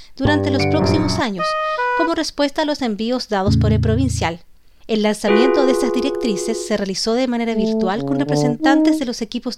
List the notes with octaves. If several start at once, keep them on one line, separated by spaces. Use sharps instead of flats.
G2
D3 C#7 D7
A#1 F#2
D#5
B4
E2 A2 C#3
F4 F#4 G#4 B4
A3
C#3
D3
D#4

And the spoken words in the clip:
durante los próximos años, como respuesta a los envíos dados por el provincial. El lanzamiento de estas directrices se realizó de manera virtual con representantes de los equipos